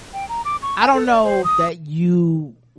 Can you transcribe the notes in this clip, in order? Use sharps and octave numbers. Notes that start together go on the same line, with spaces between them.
G5
A#5
D6
C#6
G#5
A4
D5
C5
D#6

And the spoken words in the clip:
I don't know that you